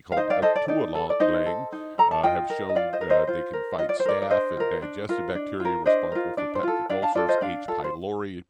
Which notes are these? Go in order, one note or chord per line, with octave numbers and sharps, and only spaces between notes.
F5
D#4 C5 D#5
D5 F5
A4 C5 D#5
D5
D#4 D5
A4
D5
D#4 C5 D#5
A4
D#4
A4 A#5
A5
F4 D#5 G5
A#4
D#5
F4 D5 F5
C5 D#5
A#4
C5 D#5
F4 C5
A#4
F4 D#5
D5
C5
A#4 D5
D5
D4 C5 D#5
F4 A#4
D4
F4 A#4
D4
F4
A#4
D4 C5 D#5
F4 A#4
D4 D5
C5
F4 A4
D4 D5 F5
F5 A5
F4 A4 D5
C5 D#5
D4 D5 F5
F4 A4
C5